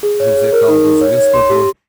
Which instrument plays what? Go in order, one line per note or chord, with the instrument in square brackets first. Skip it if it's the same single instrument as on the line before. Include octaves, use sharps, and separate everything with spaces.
[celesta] G#4
C#5
G#4
A#4
D#4
D#4
C#5
C#5
C6
G4